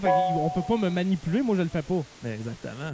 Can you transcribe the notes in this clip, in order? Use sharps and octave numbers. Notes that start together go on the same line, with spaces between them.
C#5 F#5 B5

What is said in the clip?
Fait on peut pas me manipuler. Moi, je le fais pas. Exactement.